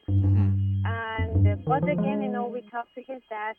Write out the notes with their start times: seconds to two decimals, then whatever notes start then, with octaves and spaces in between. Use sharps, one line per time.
0.08 G2
0.24 G2
1.18 F2
1.35 G2
1.67 D#3
1.82 F3
1.98 G#3